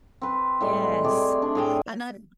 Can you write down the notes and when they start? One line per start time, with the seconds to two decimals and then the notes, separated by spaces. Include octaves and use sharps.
0.21 C4 B4
0.61 A2 G3 G#3
1.04 C3 A3 G#4 D5
1.42 D4
1.55 A2 G#4 G5